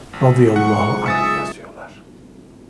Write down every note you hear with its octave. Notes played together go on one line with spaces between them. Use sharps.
G#1
F2 G#2 F#3 G#3 F#5 C#6
C#2 D#4 E5 G#5 D#6 A6 C#7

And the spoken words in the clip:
radıyallahu anh'ı yazıyorlar.